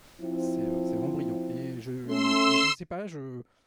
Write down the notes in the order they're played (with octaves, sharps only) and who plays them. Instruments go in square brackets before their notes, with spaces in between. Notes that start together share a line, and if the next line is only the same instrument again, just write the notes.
[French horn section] F3 C4 E4
[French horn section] A3 C#4 [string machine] C6 E6